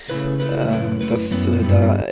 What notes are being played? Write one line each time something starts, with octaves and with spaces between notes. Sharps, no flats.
C#3 A3 E4 B4
A3 E4 B4
F#2 A3 E4 B4
A3 E4 B4
F#2 G3 B3 E4
G2 G3 B3 E4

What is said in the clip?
das, äh, da